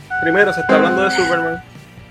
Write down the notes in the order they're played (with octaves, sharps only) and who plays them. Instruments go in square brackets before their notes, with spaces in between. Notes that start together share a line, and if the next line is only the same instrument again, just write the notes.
[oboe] F#5
[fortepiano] G#3 C4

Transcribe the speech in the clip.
primero, se está hablando de Superman.